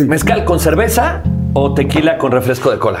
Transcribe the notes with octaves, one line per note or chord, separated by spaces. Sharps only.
D2 D3 G3
D#2
E2 C3 F3 G#3